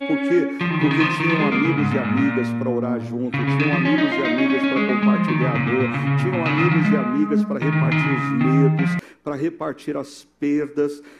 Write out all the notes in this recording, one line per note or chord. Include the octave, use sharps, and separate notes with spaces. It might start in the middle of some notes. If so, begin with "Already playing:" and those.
Already playing: C#4
F3
D#3
C#3
D#3
F3
D#3
F3
G#3
A#3
C#3
G#2
A#2
G#2
A#2
C#3
C#3
D#3
F3
C#4
D#4
F4
D#4
C#4
C#4
C#4
G#3
G#3
G#3
F3
D#3
C#3
A#2
A#2
A#2
C#3
C#3
A#2
A#2
C#3
D#3
F3
G#3
D#3
D#3
A#2
D#3
C#3
D#3
F3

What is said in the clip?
Por quê? Porque tinham amigos e amigas para orar junto, tinham amigos e amigas para compartilhar a dor, tinham amigos e amigas para repartir os medos, para repartir as perdas.